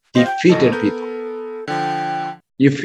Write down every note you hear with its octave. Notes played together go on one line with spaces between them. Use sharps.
F4 G4 C5 D#5
G5 G6
D2 A2 A4 D#5
B3 A4 A#4 G6
D3 F3 G5